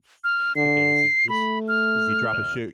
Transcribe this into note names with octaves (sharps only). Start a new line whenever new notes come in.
F6
D3 C7
A3 B5
F6